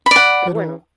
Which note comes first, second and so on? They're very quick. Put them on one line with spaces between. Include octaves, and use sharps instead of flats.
B5 D5 F#5